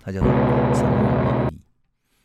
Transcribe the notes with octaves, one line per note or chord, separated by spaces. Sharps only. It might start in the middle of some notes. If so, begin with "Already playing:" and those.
C#2 B2